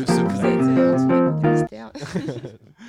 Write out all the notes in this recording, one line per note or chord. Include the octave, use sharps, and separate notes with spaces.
F3 A#3 G4
G2
F3 A#3 G4
C3
F3 C4
C3
F3 C4
D#2
D#3 A#3 F4